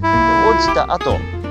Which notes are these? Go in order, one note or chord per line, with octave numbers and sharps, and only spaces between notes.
E4